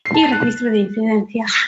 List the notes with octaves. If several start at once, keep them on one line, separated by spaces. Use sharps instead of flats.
C7
A5
A6
F#6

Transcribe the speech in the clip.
y registro de incidencias.